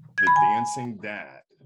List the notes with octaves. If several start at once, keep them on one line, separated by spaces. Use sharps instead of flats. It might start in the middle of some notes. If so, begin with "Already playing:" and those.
G#6
B5
G#5